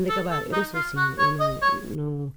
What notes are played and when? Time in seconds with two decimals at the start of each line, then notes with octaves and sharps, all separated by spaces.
0.09 A4
0.31 A4
0.53 D#4
0.74 F4
0.97 F#4
1.18 C#5
1.40 D#5
1.62 C#5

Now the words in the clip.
de acabar. Eu não sou assim, eu não. não...